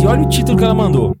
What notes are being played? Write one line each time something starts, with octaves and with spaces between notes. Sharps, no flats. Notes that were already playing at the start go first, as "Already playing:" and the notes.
Already playing: C#2 C#3 F#3
C#2 C#3 F#3